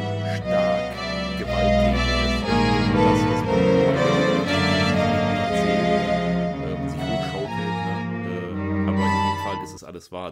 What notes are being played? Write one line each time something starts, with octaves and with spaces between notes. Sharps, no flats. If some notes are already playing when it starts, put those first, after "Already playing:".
Already playing: G#2 E3 G3 B3 E5 F#5
C#2 B2 F#3 D#5 F5
D5 E5
B1 B2 G#3 D#5 F5
D5 E5
A#1 G#2 D#3 G3 A#3 G#4 A#4
A4 B4
E2 C#3 F#3 A3 A#4 C5
C5 D5
G#1 F#2 D3 F#3 A#3 D5 E5
D#5 F5
C#2 C3 F3 G#3
D#2 C#3 F#3
E5 F#5
G#2 F3 A#3 G#5 A#5
F#2 D#3 G3
A5 B5